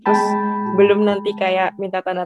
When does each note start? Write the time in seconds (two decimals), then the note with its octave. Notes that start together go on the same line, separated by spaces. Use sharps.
0.06 G#3 G5 A5 B5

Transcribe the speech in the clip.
Terus belum nanti kayak minta tanda